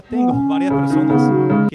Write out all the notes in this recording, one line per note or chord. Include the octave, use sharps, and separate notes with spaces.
B3
C#4
C#3
D#3
C#4
C#3 B3
F#3
C#3 G#3